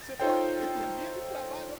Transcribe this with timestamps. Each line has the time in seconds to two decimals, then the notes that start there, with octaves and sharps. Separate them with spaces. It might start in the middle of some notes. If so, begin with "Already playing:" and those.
0.20 D#4 F4 A4 C5 C#5 G5